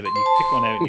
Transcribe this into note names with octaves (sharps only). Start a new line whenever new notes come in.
C6
C5
A5
C6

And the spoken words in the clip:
of it. You pick one out and